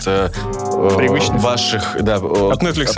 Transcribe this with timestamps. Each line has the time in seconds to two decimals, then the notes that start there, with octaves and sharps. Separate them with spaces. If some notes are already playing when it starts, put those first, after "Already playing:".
0.35 G#2 C3
1.16 G#2 B3 F#4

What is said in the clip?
э, привычных. ваших... Да, от Netflix.